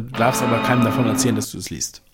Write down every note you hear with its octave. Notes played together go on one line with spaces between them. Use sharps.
F#2 C3 A3 D#6